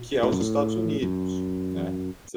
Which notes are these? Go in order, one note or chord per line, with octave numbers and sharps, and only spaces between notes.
A2
F#2
A2
F#2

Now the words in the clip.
que é os Estados Unidos. Né? Se